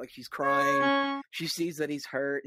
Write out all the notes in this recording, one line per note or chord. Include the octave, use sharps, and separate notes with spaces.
C#5
C#4 C#6